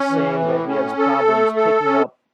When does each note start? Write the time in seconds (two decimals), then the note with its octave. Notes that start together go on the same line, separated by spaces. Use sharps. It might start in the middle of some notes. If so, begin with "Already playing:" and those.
Already playing: C#4
0.11 E3
0.40 A2
0.69 C#4
0.98 A4
1.27 A3
1.56 A4
1.85 C#4